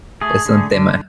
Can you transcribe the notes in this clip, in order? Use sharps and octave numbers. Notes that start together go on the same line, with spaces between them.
A3 G#4
D3
D3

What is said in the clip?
Pues un tema